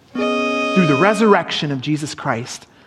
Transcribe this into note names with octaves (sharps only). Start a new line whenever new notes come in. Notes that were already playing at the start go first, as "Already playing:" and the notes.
B3 C#4 G#4 D#5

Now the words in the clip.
through the resurrection of Jesus Christ